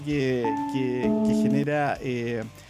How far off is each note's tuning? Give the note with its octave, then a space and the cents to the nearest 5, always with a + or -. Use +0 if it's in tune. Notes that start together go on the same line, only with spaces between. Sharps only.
C#4 +40 A5 +0
A3 -20 D4 +0 G#4 +30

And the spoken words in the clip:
que, que, genera, eh,